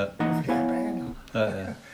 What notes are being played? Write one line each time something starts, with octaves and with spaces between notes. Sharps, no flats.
E3 A#3 D#4 D#5 F#5 A#5
B3 E4 C#5 F5 G#5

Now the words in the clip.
ja. på flere baner. Ja, ja.